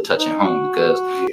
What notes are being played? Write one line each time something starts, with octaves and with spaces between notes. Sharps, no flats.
D#4
F#4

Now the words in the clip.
touching home because yeah.